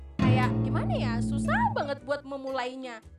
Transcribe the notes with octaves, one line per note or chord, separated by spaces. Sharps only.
A#1 A2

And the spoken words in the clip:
kayak gimana ya susah banget buat memulainya.